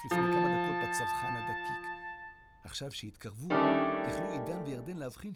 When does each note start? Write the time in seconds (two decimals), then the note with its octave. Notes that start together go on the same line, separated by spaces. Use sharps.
0.11 F3 A5
3.50 D#3 G3 A3 C#4 D4